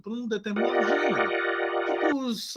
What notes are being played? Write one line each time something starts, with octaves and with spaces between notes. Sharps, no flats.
F4 G4 A#4 D5 D#5 F#5